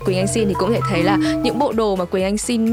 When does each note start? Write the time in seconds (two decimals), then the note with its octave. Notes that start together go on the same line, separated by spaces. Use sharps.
0.01 C3
0.22 E2
0.39 A#4
0.55 B5
0.67 C3
0.82 E6
0.94 D#4
1.10 D#4
1.25 E5
1.44 G#5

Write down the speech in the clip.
Quỳnh Anh Xin thì cũng thể thấy là những bộ đồ mà Quỳnh Anh Xin